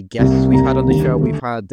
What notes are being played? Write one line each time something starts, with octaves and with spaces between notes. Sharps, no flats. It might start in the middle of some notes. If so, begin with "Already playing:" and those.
C2 C3 G3 A#3
C2 C3 G3 A#3 A#5
D#2 D3 G3 A#3
D3 A3